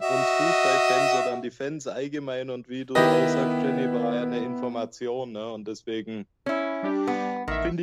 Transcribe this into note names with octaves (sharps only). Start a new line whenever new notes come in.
F#4 D#5 E5
D#3 B3 E4 G4 B4 D#5
C#4 E4
G3 D4 G4
B3
A1 D#3 E5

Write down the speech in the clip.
uns Fußballfans oder an die Fans allgemein. Und wie du auch sagst, Jenny, war ja eine Information. Ne? Und deswegen finde